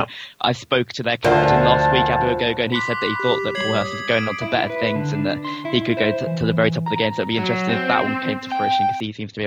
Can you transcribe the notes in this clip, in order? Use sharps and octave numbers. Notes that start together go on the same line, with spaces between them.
D2 F3 A#4 D5 E5 F#5 A5
B5 C6 D6 F#6 B6
G4
G3 G4 C#5 G#6 C7 F#7
D#6
D7
E4
B4
D3
D4
C6
E4
C5
E3
A#5
F#3
C4
G5